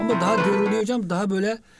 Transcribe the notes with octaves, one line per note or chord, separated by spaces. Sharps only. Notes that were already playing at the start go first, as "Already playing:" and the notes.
Already playing: E4
C3 F3 A3
C5
C3 F3 A3 B4
B4
A2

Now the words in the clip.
Ama daha deruni hocam daha böyle